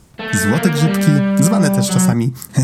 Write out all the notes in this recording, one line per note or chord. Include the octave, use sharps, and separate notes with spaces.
A3
A#3
A#3
A#3
G3
F#3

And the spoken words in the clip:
złote grzybki, zwane też czasami